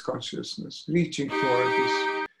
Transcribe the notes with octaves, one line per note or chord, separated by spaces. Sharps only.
D#4 G4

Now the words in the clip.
consciousness, reaching toward this